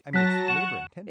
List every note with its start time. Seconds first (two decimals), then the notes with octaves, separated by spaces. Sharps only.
0.13 F#3 A5 F#6 A#6 B6
0.48 F#5 C#6 F#6 E7